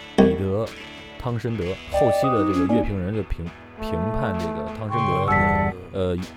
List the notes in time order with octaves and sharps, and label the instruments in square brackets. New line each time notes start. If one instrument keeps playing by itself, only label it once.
[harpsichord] C2
[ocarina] D5 [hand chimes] D#5 G5
[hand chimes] C5 D6 D#6
[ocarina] D#4
C#4
[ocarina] A#3 [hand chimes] D#4 D5 G#5
[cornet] A3
[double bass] C#3 [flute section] G5 C6 C#6
[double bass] G1 E2 [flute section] D5 F#5 [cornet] A5 [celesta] E6 B6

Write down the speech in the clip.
彼得汤申德。后期的这个乐评人就评评判这个汤申德呃，